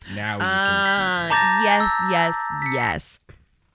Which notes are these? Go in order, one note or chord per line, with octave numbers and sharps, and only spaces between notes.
F7
G6 B6
A5 A#5 D6 G6 A6 A#6
E6
B6 C#7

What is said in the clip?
Now Uh, can see more. yes, yes, yes.